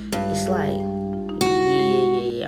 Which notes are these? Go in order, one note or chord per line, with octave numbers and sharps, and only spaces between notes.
G2
F#4